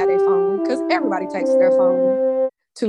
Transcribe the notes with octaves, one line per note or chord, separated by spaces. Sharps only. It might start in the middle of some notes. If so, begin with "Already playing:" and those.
Already playing: G4
E4
D4
C4